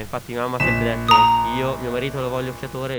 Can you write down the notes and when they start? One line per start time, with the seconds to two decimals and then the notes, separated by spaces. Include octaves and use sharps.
0.60 A#1 B6 E7
1.08 A#5 D#6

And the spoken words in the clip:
Infatti, mia mamma ha sempre detto: Io, mio marito lo voglio sciatore.